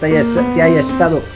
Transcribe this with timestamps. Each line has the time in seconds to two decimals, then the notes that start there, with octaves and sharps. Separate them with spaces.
0.11 A#3
0.37 B3
0.62 C4
0.89 C4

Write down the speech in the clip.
te haya, te haya estado